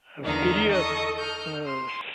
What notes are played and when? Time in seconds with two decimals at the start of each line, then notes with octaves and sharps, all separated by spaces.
0.22 E2 D3 D#3 D#4 A#5
0.70 A4 D#5 C#6 D#6
1.16 F6 G6
1.64 C6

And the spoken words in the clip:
период э,